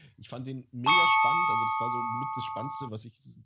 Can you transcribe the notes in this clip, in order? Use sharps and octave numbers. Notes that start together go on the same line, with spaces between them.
A5 C#6 D#6 C#7